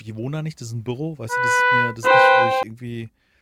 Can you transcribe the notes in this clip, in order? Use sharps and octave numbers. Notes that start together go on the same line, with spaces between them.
B4
B4 C5 G5